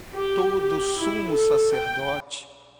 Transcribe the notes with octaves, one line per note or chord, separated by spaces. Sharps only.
G4
G4
E4
A4
G5